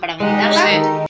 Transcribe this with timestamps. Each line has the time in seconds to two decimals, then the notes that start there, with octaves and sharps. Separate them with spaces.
0.20 G#3 D#4 G4 F#5
0.68 D#3 A4 A#5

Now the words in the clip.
para militarla. Sí.